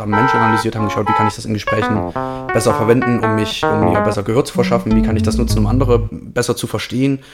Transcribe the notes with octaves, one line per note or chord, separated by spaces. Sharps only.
A4 A#4 G5 B5
C#4 F4
A4 G#5 B5
C#5
B3
F2
C3
F#4
D3
F#4
A3
D#3
F2
G#3
F#3
F#1 A3
F#2
A#1
F#1 G#2